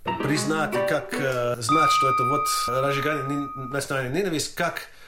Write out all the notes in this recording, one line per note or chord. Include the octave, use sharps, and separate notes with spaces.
F#2 E4 A#5
G#3 G4 G#4
G#3 F#4
E4 F#4 G4 D5 B5
B3 A4 B4 C#5
D#6 D7